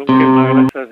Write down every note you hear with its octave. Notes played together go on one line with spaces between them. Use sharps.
C3